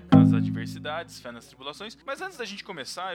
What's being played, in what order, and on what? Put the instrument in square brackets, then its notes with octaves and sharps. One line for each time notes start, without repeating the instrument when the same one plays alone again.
[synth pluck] A2 E3 G#3 C4